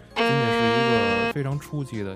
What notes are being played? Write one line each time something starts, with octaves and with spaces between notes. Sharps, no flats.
A#3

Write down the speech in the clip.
仅仅是一个非常初期的。